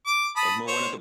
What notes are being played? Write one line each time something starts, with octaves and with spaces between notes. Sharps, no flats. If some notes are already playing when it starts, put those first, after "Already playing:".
D6
A5 B5 D#6
C5 C#5